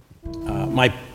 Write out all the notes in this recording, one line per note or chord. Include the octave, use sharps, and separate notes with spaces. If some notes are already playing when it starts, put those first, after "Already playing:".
D#3 E4
C#3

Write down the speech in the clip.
uh, my